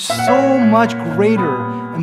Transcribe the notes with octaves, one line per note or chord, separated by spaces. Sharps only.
A#2 E5
F#5
C#5 E5
A#3
A#2
A#3
A#2
G3 B3
A#2